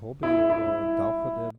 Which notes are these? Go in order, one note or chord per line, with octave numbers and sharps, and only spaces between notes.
E4
E4